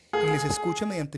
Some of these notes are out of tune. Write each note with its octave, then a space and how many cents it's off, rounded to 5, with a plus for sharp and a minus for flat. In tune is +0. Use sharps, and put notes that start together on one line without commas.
G#4 +15 G#5 +35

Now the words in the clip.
y les escucho mediante